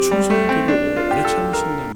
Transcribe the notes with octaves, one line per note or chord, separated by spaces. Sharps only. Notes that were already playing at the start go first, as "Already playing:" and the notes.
Already playing: C4 G4
G3
A3
C4
D4
F4
G4
A4
A#4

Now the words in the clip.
충성되고 오래 참으신단